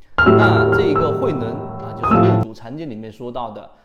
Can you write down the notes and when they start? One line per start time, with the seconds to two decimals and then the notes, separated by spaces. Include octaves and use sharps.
0.18 F6
0.26 A2 F#3 A3 E6
0.42 F6
0.57 F6
0.72 F6
0.96 E6
2.03 D#6
2.11 A2 F3 A3 E6